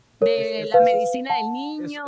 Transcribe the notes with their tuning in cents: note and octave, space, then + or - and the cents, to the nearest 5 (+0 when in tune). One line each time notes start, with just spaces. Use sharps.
A#4 -15 C#5 +0
B4 +20 F5 +0
F#5 -30 A5 +0